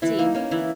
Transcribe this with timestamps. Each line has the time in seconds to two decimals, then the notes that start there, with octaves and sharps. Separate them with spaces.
0.02 E3 E4
0.18 A#3 D#4
0.35 A#3 C#4
0.51 E3 E4